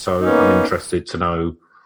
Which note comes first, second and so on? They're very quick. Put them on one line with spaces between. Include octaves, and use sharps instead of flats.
D#4 C#4 B3 A#3